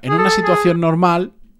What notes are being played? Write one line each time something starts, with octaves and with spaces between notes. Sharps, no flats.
G#4
A4
G#4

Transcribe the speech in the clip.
En una situación normal,